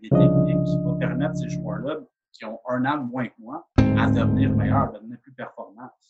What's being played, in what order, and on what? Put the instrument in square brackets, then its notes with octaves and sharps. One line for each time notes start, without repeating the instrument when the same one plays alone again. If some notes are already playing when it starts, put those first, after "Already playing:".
[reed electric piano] C2 C#3 F3 D4 D#5
[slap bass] D1 G#2 C4